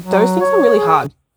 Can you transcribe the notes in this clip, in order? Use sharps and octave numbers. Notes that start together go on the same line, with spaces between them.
F#3
C#5
G#4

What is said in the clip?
Those things are really hard.